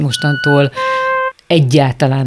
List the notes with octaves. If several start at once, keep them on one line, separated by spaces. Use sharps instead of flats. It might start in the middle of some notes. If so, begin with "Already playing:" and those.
F#6
C5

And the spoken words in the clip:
mostantól egyáltalán